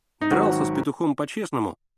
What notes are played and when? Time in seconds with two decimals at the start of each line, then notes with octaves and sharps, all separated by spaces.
0.21 D#4
0.31 G#1 G#2 D#3 F#3 F#4